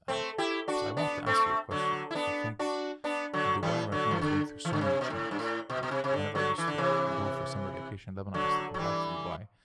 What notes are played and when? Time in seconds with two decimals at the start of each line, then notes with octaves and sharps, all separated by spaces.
0.08 A3 C4
0.38 E4 G4
0.68 D4 F#4
0.97 B3 D4
1.26 A3 C4
1.71 D3 F#3
2.11 E4
2.15 B3 D4
2.59 D4 F#4
3.04 B3 D4
3.34 D3 F#3
3.63 E3 G3
3.92 D3 F#3
4.11 E3
4.22 D3
4.65 E3
4.73 D3
4.81 C3
5.01 B2
5.10 A2
5.31 G2
5.39 A2
5.70 B2
5.83 B2
5.91 C3
6.04 C3
6.14 D3
6.35 D3 F#3
6.58 E3
6.68 D3
6.78 C3 E3
8.34 D3 F#3
8.74 F#3
8.78 E3 G3